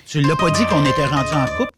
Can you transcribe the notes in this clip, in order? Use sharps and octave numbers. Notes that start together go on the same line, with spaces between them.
C5
D#5
D5
C5
C5
D#5
D5
D5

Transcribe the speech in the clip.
Tu l'as pas dit qu'on était rendu en couple,